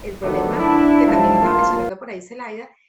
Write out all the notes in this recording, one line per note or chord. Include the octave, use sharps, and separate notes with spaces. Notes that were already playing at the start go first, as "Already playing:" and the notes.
D#3 F3 F#3 A3 B3 D4
D4 E4
G#2 F3 F#3 F5 A5
A#3 F4